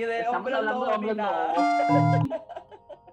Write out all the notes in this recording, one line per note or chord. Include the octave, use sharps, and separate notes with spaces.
D4 F5 A5 D6
A#2 D#3 D4 B4 B5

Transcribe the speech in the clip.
de de hombres, no.